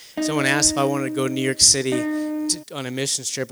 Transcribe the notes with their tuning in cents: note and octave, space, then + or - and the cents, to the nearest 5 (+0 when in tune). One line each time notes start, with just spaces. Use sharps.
D#4 -5
D#4 -35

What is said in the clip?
someone asked if I wanted to go to New York City to, on a mission trip.